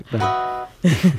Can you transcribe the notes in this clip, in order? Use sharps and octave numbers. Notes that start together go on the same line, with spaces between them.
F#4 B4 D#5 E5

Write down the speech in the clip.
Claro.